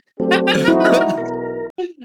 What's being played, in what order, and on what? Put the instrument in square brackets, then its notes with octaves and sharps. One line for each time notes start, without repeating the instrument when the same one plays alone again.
[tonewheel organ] F#3 A3 C4 [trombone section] D4 G4 A4
[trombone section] D#4 F#4 [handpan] E4
[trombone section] B1 B2 [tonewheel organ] A#4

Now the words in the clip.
You